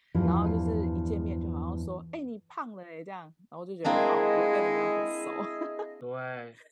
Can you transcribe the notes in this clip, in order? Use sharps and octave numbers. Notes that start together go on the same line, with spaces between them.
E2 G2 E3 F3
G#3 A#3 C4 D4 E4 G#4 D#5